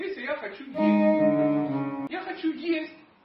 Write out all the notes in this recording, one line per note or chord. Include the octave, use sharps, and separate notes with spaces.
G#3 D#4
D3
C#3